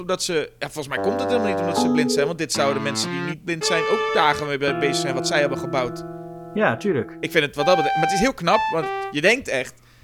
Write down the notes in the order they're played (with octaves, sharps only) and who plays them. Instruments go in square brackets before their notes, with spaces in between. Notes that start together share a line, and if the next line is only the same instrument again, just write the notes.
[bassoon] G2
[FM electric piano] B3 G#4 A4
[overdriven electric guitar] A2
F3
[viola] A4 D5
[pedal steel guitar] E3 F4
[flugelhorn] G5
A5
G4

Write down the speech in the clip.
omdat ze, ja, volgens mij komt het helemaal niet omdat ze blind zijn, want dit zouden mensen die niet blind zijn ook dagen mee be- bezig zijn wat zij hebben gebouwd. Ja, tuurlijk. Ik vind het wat dat betreft, maar het is heel knap, want je denkt echt,